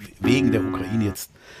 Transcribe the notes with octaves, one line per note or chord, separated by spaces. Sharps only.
F#2